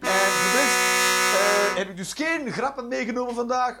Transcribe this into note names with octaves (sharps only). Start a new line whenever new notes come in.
F#3 B3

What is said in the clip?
En voor de rest, eh, heb ik dus geen grappen meegenomen vandaag.